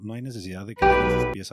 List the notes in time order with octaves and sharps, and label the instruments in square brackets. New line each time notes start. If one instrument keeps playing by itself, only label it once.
[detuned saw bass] B1 [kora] G4 [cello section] B4